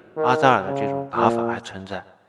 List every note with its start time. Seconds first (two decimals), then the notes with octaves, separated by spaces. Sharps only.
0.17 D#3
0.66 C#3
1.16 A#2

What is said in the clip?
阿扎尔的这种打法还存在。